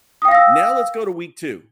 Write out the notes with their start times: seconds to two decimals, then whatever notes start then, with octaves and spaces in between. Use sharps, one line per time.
0.22 D#6
0.25 G5
0.28 F5
0.31 A#6
0.35 E6